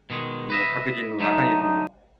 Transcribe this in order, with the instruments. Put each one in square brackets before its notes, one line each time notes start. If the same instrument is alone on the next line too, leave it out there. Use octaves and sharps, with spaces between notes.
[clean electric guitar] B2 D#3 G#3
B4 D#5 E5
[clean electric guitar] D3 F#3 A3 [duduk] D#4
[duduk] D#4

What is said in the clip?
その各人の中にその、